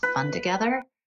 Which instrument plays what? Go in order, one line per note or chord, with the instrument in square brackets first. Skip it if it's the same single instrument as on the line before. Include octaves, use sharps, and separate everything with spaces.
[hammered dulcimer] B4